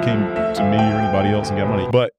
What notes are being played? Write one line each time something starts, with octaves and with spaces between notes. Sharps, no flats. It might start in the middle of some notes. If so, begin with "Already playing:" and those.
Already playing: C2 F3 E5
A3
A3 E5
D2 F5
A3 G5
D2
A3 G5
D2
B2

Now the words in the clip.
came to me or anybody else and got money. But